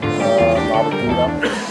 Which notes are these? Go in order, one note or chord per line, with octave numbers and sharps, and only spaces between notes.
D3 F4
G3 G4
E2 F4
D4 G4
D3 A4
G3 A#4
E2 A4
D4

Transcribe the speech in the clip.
Uh, na de Tour dan.